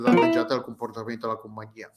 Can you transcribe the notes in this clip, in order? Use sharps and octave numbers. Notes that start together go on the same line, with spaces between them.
B3
F3
A#4
E4